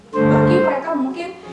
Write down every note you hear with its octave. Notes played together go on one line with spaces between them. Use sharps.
G2 D3 A3 C5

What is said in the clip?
bagi mereka mungkin